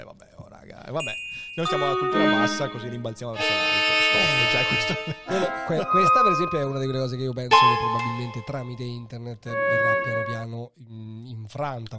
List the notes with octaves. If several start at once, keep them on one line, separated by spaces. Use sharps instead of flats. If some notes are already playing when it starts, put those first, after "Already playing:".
D#7 F7
F#4 D#6
G#3 D#4
D#4 A4
C4 E4 F5
C5 D#6
A4 G#5 C6
C5
C#5